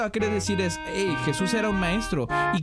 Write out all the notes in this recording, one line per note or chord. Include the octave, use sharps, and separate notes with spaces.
F#2 E3
D#4
B2 G4
B3 D#5
D#1 G4
D3 G#3 F4 A5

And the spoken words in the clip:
va a querer decir es, hey, Jesús era un maestro. Y